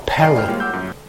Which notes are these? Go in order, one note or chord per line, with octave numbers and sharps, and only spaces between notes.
D5 D#5 F5 G#5 A#5 C7
A2 E4 C5 G5 F6
G3 G#3 A#3 F4 C#5
F#5 D6 E6 G6
F#2